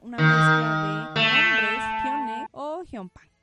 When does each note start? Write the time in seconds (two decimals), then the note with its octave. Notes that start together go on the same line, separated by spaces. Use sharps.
0.18 D#3
1.16 A3